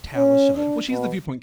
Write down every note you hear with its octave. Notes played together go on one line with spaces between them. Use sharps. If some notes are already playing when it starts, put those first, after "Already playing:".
C#4
D4
B2